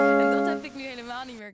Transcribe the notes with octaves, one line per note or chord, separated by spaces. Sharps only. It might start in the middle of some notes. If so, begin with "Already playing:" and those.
Already playing: G#3 C#4 G#4 C#5 F5